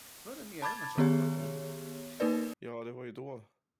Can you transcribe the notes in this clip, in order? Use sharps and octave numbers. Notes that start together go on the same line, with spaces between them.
A5 B5 D6 G#6 A6
D#3 B3 G4 G#4 C#5
A#3 D#4 A#4 B4 D5